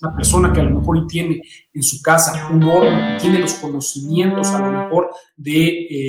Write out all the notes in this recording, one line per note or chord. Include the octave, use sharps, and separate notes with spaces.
G1 D2
D#3
A#4
G3 A3 B3 D4
G3 E4
G3